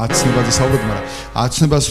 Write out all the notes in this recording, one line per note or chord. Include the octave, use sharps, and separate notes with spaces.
C#3 E3 F#3 F#4 G#4 C5